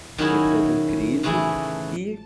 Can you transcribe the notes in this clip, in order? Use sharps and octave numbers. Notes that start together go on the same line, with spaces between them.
D#3 F#3 C#4 E4 G#4
C#3 E3 A3 E4 G#4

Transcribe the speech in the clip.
entrando em crise e